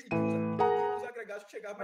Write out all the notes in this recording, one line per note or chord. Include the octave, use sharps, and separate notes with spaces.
A2 E3 D#7
G#4 A#4 F#5 A#5